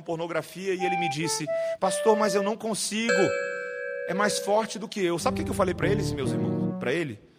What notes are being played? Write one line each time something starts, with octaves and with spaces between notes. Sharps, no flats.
G5
A4
E5
D5
B4 C#5 G6 G#6
G#1 E2 G3
D1 A#2 D3
A#2 D#3 F#3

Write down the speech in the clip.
pornografia, e ele me disse: Pastor, mas eu não consigo, é mais forte do que eu. Sabe o que eu falei para eles, meus irmãos? Para ele?